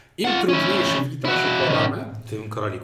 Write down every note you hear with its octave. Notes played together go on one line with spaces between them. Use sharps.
F4 F#5
C#4 E4
E4 F#4
D#3 C#4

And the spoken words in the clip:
Im trudniejszy witraż układamy, Tym koralików.